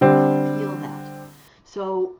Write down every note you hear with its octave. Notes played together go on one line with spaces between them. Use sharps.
D3 G3 C4 D4